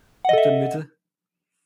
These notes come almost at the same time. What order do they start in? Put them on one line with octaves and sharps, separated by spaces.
F#5 D#5 A4 E5